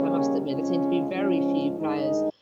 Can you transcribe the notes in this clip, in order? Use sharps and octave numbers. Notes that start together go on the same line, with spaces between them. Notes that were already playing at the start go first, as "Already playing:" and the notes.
Already playing: D#2 C#3 G3 C#4
F2 C#3 F3 G#3 C#4
G#2 F3 G#3 C#4
G2 D#3 G#3 D#4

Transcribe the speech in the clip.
I must admit, there seem to be very few players